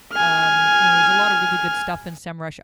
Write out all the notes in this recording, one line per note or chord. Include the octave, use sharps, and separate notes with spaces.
G#5 F6